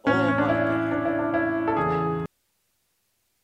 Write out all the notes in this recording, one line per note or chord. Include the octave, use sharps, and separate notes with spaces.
A2 E3 C#4
C#4
D4
E4
D4
E4
D4
E4
A4
E2 C#3 E3 G#4